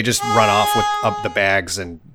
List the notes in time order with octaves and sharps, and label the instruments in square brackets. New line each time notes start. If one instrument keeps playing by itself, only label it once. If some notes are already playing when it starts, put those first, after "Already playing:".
[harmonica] G#4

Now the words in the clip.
just run off with up the bags and